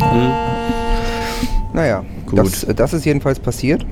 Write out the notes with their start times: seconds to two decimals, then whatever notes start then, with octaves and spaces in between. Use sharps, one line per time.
0.01 A#3 A5